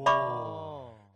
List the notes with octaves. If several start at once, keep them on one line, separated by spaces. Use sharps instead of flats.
D5 E5 B5 C#6 D6